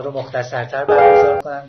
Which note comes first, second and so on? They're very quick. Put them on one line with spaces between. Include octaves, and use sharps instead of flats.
G#4 D5 B4 F5 G5